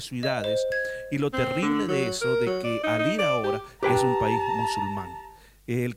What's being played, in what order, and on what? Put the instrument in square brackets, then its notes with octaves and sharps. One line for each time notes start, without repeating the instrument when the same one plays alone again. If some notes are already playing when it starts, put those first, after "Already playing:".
[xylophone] D#5
C5
G#6
[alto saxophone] C4
D3
F#3
A#4
F#3
D5
D#4
D#4
D5
G4
[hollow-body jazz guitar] G4 B4 G5 [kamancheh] A5 A#5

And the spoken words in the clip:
ciudades, y lo terrible de eso, de que al ir ahora, es un país musulmán. El